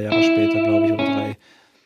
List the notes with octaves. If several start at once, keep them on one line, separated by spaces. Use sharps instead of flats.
E4
C#4